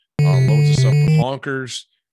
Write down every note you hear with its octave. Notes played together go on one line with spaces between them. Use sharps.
D3
C3
D3
C3
D3
D#3